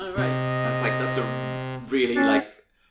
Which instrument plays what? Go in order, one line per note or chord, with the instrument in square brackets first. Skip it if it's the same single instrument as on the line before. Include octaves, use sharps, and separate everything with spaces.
[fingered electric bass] C3 [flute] D#5
[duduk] C#4 [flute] D4